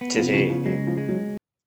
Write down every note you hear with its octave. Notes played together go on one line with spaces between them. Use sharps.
B3
F3
C#3 F3
F3
F#3 G#3
F3
G#3
F#3